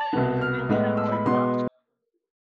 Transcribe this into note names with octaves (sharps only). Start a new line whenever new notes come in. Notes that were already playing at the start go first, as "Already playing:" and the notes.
Already playing: A5
C2 B2 B3
F6
A2 G#3 B3
E6
B5
B2 G#3 B3 C6